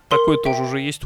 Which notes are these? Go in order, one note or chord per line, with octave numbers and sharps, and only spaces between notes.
A#4 C6
E5 G5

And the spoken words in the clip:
Такой тоже уже есть.